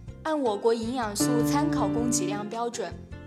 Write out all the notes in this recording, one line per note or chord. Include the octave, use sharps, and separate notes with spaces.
D3 D4